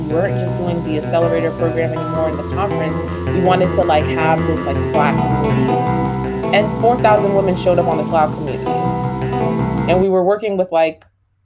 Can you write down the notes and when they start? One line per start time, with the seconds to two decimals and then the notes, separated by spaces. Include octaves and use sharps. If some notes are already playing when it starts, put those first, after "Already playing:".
Already playing: C2
0.10 B2
0.29 B2
0.47 C2
0.67 C2
0.85 B2
1.03 B2
1.22 C2 D5
1.41 C2
1.59 B2
1.78 B2
1.96 E3 E4
2.15 F2
2.33 F2
2.52 C3
2.71 E3 C4
2.89 F2
3.08 F2
3.27 C3
3.45 E3
3.64 F2
3.83 F2
4.01 C3
4.20 E3
4.38 F2
4.57 F2
4.75 C3
4.94 E3 A3
5.13 C2
5.18 B3
5.31 C2
5.44 A3
5.50 C3
5.68 E3 B3
5.87 C2
6.05 C2
6.24 C3
6.43 E3 A3
6.61 C2
6.80 C2
6.99 C3
7.06 B3
7.17 E3 A3
7.36 C2
7.54 C2
7.73 C3
7.81 B3
7.91 E3 A3
8.10 C2
8.29 C2
8.47 C3
8.66 E3 B3
8.85 C2
9.04 C2
9.22 C3
9.33 B3
9.40 E3 A3
9.59 C2
9.78 C2